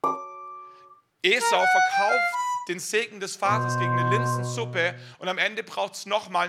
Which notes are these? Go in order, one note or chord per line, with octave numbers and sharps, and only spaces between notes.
D6
A#4
F#5
G5
F5
B5
B2 C5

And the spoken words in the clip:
Esau verkauft den Segen des Vaters gegen eine Linsensuppe und am Ende braucht es nochmal